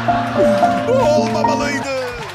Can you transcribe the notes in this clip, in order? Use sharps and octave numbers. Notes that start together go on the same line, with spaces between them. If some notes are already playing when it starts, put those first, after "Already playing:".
Already playing: A#2
C4 F5
A3 D5
C4 F5
A#2
A3
C4 A#5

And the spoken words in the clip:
Olmamalıydı.